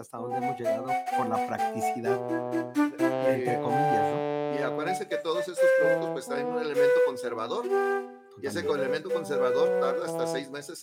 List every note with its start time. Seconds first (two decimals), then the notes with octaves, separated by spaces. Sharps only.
0.18 B3
0.31 G5
0.41 F#5
0.65 C4 E5
0.88 F#5
1.07 F#5
1.12 B3 G5
1.35 F#5
1.58 A3 G5
1.82 F#5
2.05 B2 G4
2.29 E4
2.52 E4
2.75 D4
2.99 C3 E4
3.23 C5
3.46 D3 F#5
3.70 G5
4.87 F#5
5.11 D5
5.34 D5
5.58 C5
5.81 E3
6.28 B3
6.75 B4
7.22 B3
7.64 F#4
7.69 G4
8.63 G3 A4
8.77 C5
8.87 B4
9.09 G3 B4
9.33 B4
9.57 F#3
10.03 E3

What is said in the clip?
hasta dónde hemos llegado por la practicidad, entre comillas, ¿no? Y acuérdense que todos estos productos pues traen un elemento conservador. Y ese elemento conservador tarda hasta seis meses